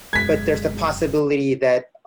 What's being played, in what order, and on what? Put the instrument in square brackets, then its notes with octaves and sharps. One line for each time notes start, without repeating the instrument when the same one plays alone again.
[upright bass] E1 F#2 [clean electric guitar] G#3 [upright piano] G#6 B6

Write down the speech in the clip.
But there's the possibility that